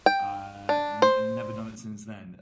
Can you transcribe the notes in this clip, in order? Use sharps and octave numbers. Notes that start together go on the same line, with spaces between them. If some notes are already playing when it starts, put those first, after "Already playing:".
G5
D4
C5